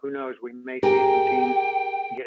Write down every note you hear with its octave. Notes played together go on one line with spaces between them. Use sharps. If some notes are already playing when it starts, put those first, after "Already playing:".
G4 G#4 A#4 G5